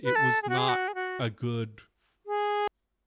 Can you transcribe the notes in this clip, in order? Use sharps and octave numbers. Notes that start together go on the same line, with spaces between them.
B4
A4
G#4
F#4
G#4
F#4
G#4
F#4
G#4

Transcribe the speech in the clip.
it was not a good